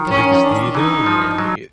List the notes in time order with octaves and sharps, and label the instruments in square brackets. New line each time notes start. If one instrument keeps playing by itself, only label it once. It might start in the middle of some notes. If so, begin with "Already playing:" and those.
Already playing: [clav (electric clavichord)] D#3
[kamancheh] C#4
D4
[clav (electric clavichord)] E3 [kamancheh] D#4
[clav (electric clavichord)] F3
F#3